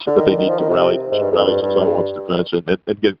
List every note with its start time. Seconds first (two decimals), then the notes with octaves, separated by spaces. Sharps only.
0.07 D3
0.18 D#3
0.28 D#3
0.39 D#3
0.49 F3
0.59 D#3
0.70 C3
1.12 G#2
1.22 G2
1.32 F2
1.47 G2
1.63 G2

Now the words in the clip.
to, that they need to rally to rally to Taiwan's defense and and, and, get,